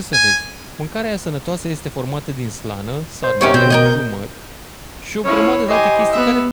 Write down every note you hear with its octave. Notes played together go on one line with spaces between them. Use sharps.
G#5
C5
C3 D#3 B3 C#4 G4 C#5
B2 C4 G6
A#4 C#5 D#5
A2 F3 C#4 E4 C#5
E3 G4 C5 D#5 G#5
B3 E5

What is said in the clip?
să vezi? Mâncarea aia sănătoasă este formată din slană, sarmale, jumări și o grămadă de alte chestii care